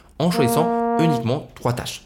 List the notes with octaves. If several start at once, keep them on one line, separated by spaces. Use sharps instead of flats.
A#3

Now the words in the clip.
en choisissant uniquement trois tâches.